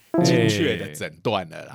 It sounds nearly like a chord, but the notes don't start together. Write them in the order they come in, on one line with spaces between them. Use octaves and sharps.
E4 F3 C#3